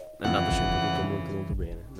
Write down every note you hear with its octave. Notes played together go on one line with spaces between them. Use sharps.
F2 C#3 E3 F#5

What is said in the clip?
è andato sempre tutto molto molto bene.